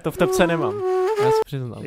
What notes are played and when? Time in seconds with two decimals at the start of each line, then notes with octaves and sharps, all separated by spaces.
0.15 F#4
0.39 E4
0.62 F#4
0.71 G#4
0.79 F#4
1.08 A4
1.16 G#4
1.23 A4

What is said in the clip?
to v topce nemám, já se přiznám.